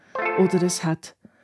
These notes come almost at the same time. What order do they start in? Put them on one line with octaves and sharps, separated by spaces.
C5 A3 F4 A4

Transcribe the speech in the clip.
Oder es hat,